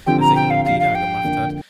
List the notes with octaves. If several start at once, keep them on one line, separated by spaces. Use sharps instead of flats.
D3 F3 C4 G4 G5
A#5
G5
F5
F2 F3 D4 G4 F5
F5
G5
F2 D3 A#3 D4